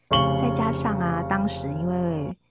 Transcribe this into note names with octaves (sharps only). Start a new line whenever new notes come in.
F1 C#3 C#6 F#7 G7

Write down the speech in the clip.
再加上啊，当时因为。